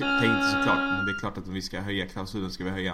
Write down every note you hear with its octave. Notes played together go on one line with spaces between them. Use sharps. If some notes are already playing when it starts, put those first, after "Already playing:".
C#4 F6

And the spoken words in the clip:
tänkte såklart, men det är klart att om vi ska höja klausulen ska vi höja